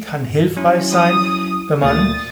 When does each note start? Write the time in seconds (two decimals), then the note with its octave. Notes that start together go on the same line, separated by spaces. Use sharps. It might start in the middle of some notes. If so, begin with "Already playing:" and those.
0.57 F#3 C#4 E4
0.92 D#6
1.82 D2 A#2 A#3 D#6 A6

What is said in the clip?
kann hilfreich sein, wenn man